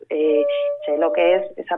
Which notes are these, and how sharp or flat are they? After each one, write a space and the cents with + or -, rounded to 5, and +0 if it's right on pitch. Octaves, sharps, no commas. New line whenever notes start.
D5 -35
D5 +25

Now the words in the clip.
eh, sé lo que es esa